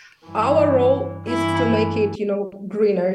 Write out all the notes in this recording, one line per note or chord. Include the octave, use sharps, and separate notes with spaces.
G2 E3
G2 E3 E4